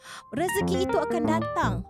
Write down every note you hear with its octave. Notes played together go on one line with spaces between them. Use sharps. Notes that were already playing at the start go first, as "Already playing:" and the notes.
A#5
F2
C4
A#4
A#3
A2
D5
A#1